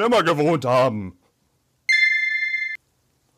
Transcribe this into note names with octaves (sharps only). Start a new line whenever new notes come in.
A6 C7